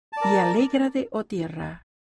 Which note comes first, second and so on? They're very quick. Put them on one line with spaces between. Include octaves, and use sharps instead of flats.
A5 D5 A#4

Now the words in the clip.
y alégrade, oh tierra,